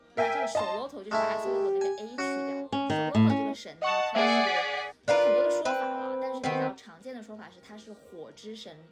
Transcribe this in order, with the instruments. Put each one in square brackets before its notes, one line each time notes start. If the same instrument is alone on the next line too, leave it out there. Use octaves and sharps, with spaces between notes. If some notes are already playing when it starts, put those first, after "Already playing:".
[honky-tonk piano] A#4 E5 G5 G#5
D#5 A5 C6
[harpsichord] G#3 A3 E4
[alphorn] G4
[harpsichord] G#5
[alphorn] C#4 [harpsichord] F#4 F#5
[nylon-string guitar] C#4
D#3
A2
C#4
[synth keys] D#5 C#6 [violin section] F#5 A5
[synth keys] A#3 E5 [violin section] G#4 D5 F#5
[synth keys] B6
[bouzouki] D4 F4 A#4 B4
C4 B4
D#3 B3 C4